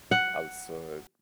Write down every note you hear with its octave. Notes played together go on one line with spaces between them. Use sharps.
F#5